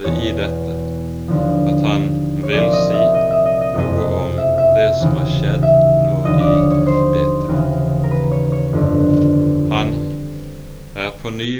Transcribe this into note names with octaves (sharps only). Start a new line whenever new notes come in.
E2 B2 C#5
D#2 D3 F3
C#5
C2 A#2 F3 D5
D#5
E5
D#5
E5
D#5
D#5
F#1 F2 C3 D#5
E5
E5
D#2 C#3 E3
E5
D#2 D3 F3 D#5
D5
C#5
C#5
C5
D#2 C#3 E3
A#4
B4
C#5
C#5
G1 F2 D3